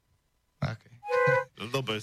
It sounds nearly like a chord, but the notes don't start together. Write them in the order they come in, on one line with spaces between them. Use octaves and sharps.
G#5 C5 B4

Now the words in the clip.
Okay. Dobre.